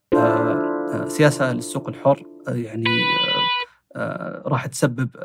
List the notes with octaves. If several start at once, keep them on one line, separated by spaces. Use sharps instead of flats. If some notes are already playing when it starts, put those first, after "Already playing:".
D4 E4 F4 A4 C5
B4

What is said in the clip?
آه، آه، سياسة للسوق الحر آه، يعني راح تسبب